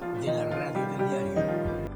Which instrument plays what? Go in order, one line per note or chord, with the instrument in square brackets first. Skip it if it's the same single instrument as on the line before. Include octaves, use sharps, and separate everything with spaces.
[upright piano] F3 F4
D#3 D#4
F3 F4
G3 G4
G3 G4
C#4
D#3 D#4
F3 F4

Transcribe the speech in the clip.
de la radio del diario.